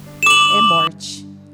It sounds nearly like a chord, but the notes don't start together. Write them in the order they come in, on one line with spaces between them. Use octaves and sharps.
E7 D6 F#7